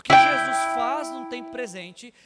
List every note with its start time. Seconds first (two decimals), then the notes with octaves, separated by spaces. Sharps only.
0.10 E4 G5